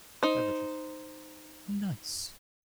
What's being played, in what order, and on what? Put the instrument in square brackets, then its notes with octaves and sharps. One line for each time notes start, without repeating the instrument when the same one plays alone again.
[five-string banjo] D#4 C5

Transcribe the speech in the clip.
beverages. Nice.